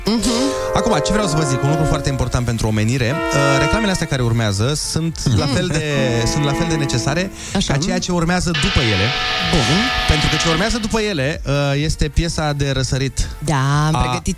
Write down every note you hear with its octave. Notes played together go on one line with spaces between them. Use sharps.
G4 A4 C5 D#5
C#4 F4
E4 A#4
E3 A3
A3 B3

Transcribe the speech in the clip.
Mhm. Acum, ce vreau să vă zic, un lucru foarte important pentru omenire, uh, reclamele astea care urmează sunt la fel de, sunt la fel de necesare Așa. ca ceea ce urmează după ele. Bun. Pentru că ce urmează după ele uh, este piesa de răsărit Da, am A- pregătit